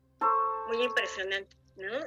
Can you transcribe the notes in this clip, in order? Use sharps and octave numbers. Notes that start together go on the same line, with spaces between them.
A4 C5 C#5 A#5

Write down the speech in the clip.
muy impresionante, ¿no?